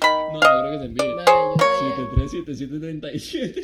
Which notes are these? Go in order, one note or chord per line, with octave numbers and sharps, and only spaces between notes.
D#3 B5
D#5 F5
D5
G#4 C5 C#5
A#3 C#5